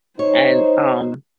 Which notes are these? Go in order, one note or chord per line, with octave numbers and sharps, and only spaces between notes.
D#4 C5 C#5